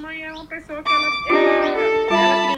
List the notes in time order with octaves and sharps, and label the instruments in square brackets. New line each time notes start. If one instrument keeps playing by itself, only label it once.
[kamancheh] D6
[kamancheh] D4 D#4 [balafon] F4 G4
[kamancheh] A4
[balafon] G3 F4 E5 [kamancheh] A5 B5